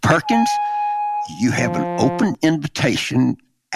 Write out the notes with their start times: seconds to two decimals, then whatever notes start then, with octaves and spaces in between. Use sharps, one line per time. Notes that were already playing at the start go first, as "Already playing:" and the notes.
0.25 G#5
1.55 F3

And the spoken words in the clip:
Perkins, you have an open invitation